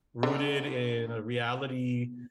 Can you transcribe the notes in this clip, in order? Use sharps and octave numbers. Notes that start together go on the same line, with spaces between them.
D3